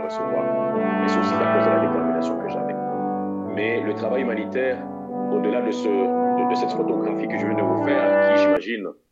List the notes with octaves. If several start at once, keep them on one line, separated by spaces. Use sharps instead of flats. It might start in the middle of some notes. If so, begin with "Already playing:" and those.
Already playing: A3
C#2 B2 F#3
G2 F#3 A3
A2 E3 G3
E2 C#3 E3 B3
D2 D3 G3 B3
G2 D3 F#3
A2 F#3 A3
G2 F#3
F#2 C#3 G3 B3
D2 D3 G3 B3
A2 F#3
C#2 B2 F#3
A2 E3 G3 A3
A2 E3 G3
G2 E3 G3 D4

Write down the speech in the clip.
recevoir, mais c'est aussi à cause de la détermination que j'avais. Mais le travail humanitaire, au-delà de, ce, de, cette photographie que je viens de vous faire, qui, j'imagine,